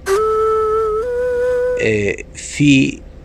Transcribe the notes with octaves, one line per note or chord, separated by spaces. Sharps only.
G4
A4
B4